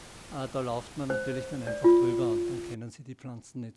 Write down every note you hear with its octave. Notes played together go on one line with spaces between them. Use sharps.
C5
D5
F4